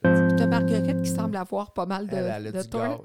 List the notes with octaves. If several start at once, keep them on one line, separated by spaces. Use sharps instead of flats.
G#2 F3 C4 C5 G6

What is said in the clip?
Là, tu sais. Puis t'as Marguerite qui semble avoir pas mal de, Elle, elle a de du torque.